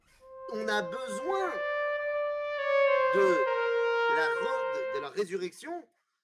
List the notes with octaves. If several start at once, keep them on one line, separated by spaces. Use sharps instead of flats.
C5
D5
D5
C#5
C5
A#4
C5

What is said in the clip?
on a besoin de la, de la résurrection,